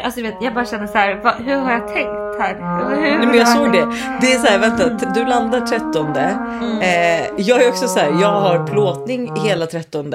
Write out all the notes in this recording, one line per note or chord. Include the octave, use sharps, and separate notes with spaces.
F#3
G#3
F#3
G#3
F3
G#3
A#3
C4
A#3
A#3
C4
A#3
D#4
C4
A#3
G#3
F#3
F3
D#3
C#3
D#3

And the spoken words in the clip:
Alltså du vet, jag bara känner så här, vad, hur har jag tänkt här? Eller hur, Nej, men jag såg det. Det är så här, vänta, Mm. du landar 13. Eh, jag är också så här, jag har plåtning hela 13.